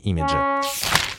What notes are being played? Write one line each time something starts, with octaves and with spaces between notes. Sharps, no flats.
C#4